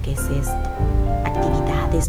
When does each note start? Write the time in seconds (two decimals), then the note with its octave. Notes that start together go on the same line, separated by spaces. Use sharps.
0.17 F3 A3 C4 F6
0.47 G5
0.77 D3 G3 D4
1.06 F5
1.25 A5
1.35 C3 F3 D4 G5